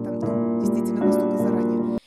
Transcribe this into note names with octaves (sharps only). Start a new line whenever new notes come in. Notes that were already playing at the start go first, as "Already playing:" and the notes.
Already playing: A#2 G3 D4
A#2 E4
G3
G3 D4 F#4
A#2
A#2